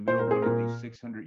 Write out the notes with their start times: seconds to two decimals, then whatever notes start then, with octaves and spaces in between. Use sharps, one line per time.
0.08 A#2 C5
0.19 A#4
0.27 C4 G#4
0.42 A#2 A#4